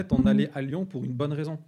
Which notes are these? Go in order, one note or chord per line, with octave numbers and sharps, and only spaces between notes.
A#3
C4
G#3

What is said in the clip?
tête, on allait à Lyon pour une bonne raison.